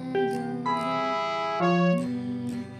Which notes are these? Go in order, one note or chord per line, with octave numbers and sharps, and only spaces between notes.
G4
E4 G#4 B5
F3 C#5